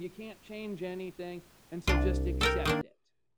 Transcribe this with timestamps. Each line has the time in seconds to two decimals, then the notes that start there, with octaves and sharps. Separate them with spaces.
1.87 C2 D4 F4
2.41 A4 A#4 G5
2.65 D#3 A#3 D4